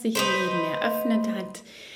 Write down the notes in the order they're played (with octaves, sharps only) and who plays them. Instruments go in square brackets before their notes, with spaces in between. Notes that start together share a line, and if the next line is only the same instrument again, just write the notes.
[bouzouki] D#4 B4 C5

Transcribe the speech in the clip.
sich im Leben eröffnet hat,